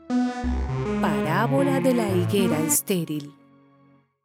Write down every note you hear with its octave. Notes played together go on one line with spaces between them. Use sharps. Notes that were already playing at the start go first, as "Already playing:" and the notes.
B3
C2
C3
G#3
C#3
F3
A2
A#3
D4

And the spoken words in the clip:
Parábola de la higuera estéril.